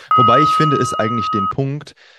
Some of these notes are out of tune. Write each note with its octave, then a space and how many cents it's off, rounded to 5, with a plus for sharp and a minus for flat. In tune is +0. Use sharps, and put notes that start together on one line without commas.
D#6 +25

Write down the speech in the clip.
Wobei ich finde, ist eigentlich den Punkt